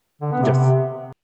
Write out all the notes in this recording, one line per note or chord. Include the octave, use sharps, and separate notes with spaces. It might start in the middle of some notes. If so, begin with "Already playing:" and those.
D3
B3
C3
C3